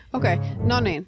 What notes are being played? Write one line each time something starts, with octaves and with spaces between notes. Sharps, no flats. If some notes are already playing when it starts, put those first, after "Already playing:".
G#2 C#3
G#1 F#2 A2 A3